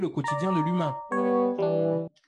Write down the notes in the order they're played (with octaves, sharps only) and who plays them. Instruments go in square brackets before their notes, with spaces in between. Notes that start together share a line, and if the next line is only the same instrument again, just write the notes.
[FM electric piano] D5 A#5
[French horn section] G3 B3 [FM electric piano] C#5
[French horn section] E3 [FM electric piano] G3 D4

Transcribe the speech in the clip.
le quotidien de l'humain. Mhm.